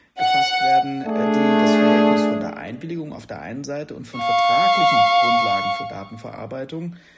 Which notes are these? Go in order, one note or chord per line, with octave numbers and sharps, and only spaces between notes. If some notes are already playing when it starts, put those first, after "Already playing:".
F#5
A3 D4 G#4
F5 C#6